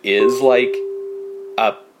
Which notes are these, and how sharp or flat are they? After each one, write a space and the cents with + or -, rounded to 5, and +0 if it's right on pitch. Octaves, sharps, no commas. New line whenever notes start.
G4 +5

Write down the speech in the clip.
is like a